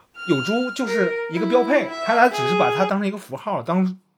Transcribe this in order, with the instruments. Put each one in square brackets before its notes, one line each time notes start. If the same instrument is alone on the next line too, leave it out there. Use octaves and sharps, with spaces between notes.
[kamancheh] F6
A#4
E4
E5
G#4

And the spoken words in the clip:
有猪就是一个标配，他俩只是把它当成一个符号，当。”